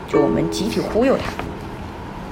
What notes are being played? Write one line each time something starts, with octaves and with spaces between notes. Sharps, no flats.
E4 G#4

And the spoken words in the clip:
就我们集体忽悠他。